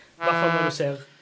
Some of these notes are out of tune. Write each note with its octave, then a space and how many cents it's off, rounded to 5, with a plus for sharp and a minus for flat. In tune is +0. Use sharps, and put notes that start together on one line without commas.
E3 +30